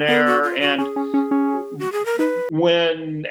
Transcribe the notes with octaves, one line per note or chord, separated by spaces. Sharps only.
B3 A#4
F#4
F4
F#4
C#4 G#4
C#4
C#4
C#4
F#4
G#4
A#4
D#4 B4